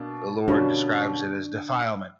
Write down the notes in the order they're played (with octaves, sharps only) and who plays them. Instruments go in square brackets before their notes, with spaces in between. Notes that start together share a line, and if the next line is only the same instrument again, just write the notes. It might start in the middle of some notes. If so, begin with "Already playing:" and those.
Already playing: [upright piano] B2 A#3 D4
[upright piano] B2 G3 A#3 C#4 F#4 [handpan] D4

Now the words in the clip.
The Lord describes it as defilement.